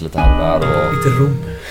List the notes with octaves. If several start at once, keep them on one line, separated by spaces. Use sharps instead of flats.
D#3 B3 D4 D#5 G#5 B5 F#6
G2 E3 G#4 A#4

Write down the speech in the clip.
lite här och där. Och, mm. Lite rom.